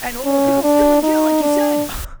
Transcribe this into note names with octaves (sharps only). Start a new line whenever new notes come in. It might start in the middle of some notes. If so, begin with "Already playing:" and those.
C#4
D4
D#4
D4